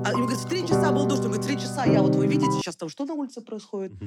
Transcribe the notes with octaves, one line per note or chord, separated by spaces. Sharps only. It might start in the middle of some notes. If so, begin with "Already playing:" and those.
Already playing: B2 G3
C6
B2 G3
C3 D#3 G3
B5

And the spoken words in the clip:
А ему говорят, в 3 часа был дождь. Он говорит, 3 часа я, вот вы видите сейчас там, что на улице происходит?